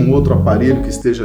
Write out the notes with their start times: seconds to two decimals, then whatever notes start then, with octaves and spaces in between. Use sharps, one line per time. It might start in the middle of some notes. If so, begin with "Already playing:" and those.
Already playing: C#3 E3
0.13 F#2
0.31 F#2
0.51 A3
0.71 C#4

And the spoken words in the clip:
um outro aparelho que esteja